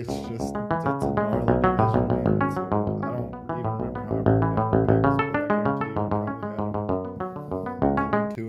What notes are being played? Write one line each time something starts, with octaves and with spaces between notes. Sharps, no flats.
C#2
B3
C#2
G#3
E3
C#3
C#2
G#3
B1
B1
F#3
A2
B1
B1
G#1
C#4
F#3
G#2
G#1
C#4
B1
B3
E3
A2
B1
B3
A1
A1
E3
A2
A1
A1
C#3
A4
D4
G#3
C#3
A4
G#2
G#2
C#4
G#3
G#2
G#2
F#2
B3
F#3
D3
F#2
B3
C#2
C#4
G#3